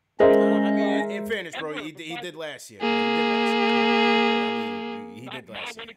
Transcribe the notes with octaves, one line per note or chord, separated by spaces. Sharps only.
G#3 C#4 A#4 C5 D#5 E5
A#3 G#4